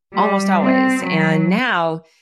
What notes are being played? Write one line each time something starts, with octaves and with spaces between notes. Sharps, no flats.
G3
C4
F#3